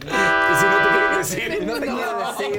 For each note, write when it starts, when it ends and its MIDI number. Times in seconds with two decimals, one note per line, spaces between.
0.13 1.22 64
0.13 1.22 67
0.13 1.22 71
0.13 1.22 74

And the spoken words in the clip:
¿no? Y si no te quieren decir. No te quiero decir.